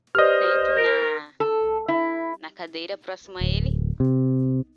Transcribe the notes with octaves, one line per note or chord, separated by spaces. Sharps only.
G4 B4 C5 D5 D#5 F6
A#4 A#6 D7
A4
E4
D1
C3